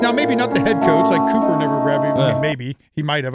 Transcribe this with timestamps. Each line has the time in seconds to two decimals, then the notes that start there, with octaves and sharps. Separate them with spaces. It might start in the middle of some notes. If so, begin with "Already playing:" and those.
Already playing: A2 A#3 D#4 F4
0.21 A#2
0.51 C#4
0.81 A3 F#4
1.12 A3
1.42 D#4